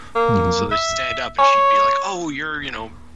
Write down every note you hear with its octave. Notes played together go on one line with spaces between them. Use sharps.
A#3
E5
C#5